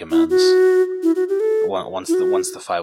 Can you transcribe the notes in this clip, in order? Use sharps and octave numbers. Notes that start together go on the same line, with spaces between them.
E4
F#4
E4
F#4
G4
A4
E4
F#4